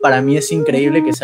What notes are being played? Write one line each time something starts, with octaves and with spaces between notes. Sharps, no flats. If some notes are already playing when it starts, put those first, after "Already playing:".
Already playing: G#4
G#4
A#4
B3
D#4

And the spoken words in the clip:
para mí es increíble que se